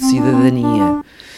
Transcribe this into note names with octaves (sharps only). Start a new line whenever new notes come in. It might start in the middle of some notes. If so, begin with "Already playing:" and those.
C4
D4
C4
D4
D4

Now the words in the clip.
cidadania.